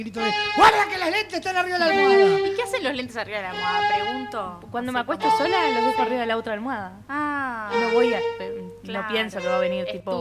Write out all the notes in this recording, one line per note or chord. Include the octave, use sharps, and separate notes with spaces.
G#4
G4
G#4
A4
A#4
C5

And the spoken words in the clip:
grito de ¡Guarda que las lentes están arriba de la almohada! ¿Y qué hacen los lentes arriba de la almohada? Pregunto. Cuando Así me acuesto como- sola, los dejo Sí. arriba de la otra almohada. Ah. No voy a. eh, Claro. No pienso que va a venir tipo.